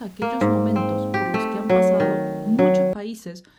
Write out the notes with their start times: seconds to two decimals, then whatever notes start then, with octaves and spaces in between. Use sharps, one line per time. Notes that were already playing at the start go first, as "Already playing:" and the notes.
0.22 A#3
0.41 G#2
0.76 C4
1.14 G4
1.34 A3
1.69 F#3
2.00 D#3
2.59 F#3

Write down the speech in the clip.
aquellos momentos por los que han pasado muchos países